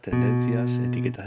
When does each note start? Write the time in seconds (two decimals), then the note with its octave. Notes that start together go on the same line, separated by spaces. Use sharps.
0.13 B2